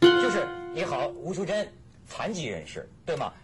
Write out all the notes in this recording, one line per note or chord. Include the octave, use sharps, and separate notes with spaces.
F4 F#5 C6